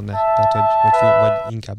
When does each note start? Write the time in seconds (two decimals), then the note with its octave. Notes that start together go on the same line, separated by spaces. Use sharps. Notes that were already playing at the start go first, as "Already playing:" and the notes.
0.13 E5 A5
0.53 E5 A5
0.93 B4 E5